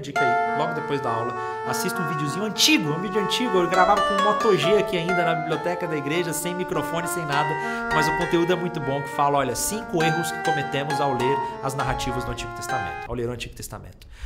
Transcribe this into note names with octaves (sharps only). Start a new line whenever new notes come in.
A4 F5
A#3
A4
F#4
A4
A#3
F#4
A#3
A4
F#4
A4
F#4
D4 E5
D5
D4
C#5
B3
D5
A4 E5
A4
F5
B3
A4 G#5
F4
D4
D4
D4
F4
G4 A#5
A#3
G4 A#5
A#4 G#5
A#3
A#4
D4
D4
A#3
A#3 G5
G4
G5
A#3
F4 G#5
A3 A#5
A3
C#4 G#5
F4
F4
G#4 G5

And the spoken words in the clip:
dica aí, logo depois da aula, assista um videozinho antigo, um vídeo antigo, eu gravava com um Moto G aqui ainda na biblioteca da igreja, sem microfone, sem nada, mas o conteúdo é muito bom, que fala, olha, cinco erros que cometemos ao ler as narrativas do Antigo Testamento, ao ler o Antigo Testamento.